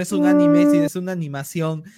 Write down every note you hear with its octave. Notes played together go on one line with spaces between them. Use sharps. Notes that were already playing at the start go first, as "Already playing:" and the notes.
D4